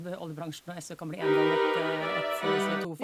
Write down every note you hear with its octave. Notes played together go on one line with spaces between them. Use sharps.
D#4 G4 A#4 B4
D5 E5
G3 D#4 G4 B4 F#5